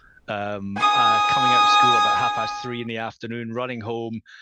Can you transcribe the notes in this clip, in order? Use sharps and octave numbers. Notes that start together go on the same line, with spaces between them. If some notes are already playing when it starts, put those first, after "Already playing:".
G#5 D#6